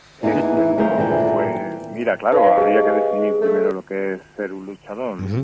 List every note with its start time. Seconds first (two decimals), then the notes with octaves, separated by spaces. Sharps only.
0.23 E2 E3 A#3 D#4
0.57 E3
0.77 E2 C#3 A3 G#4 A#4 C5
0.96 D#2 A#2 E3 A4 G5
2.32 D#4 B4 C5 F5
2.58 G#3 G4 G#5
3.41 A3